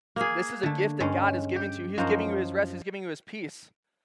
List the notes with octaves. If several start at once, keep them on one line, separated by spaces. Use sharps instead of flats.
A#3 G#4
D3 A3
G2 G#3 C#4
G4
F#2 F3 D#4 F#4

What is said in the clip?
this is a gift that God is giving to you. He's giving you his rest, he's giving you his peace.